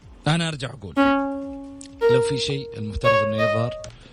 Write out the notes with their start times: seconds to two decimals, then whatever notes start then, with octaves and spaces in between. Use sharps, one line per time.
0.97 C#4
2.01 A#4
3.04 C#5
3.39 D#5